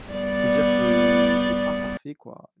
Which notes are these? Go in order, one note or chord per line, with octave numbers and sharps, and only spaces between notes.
G3 B3 D5